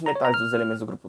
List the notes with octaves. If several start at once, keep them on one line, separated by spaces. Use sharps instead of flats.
A#5
C#5
A#5
F6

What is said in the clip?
metais dos elementos do grupo